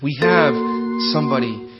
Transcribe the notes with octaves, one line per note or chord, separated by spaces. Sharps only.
A#3 F#4 A4 C6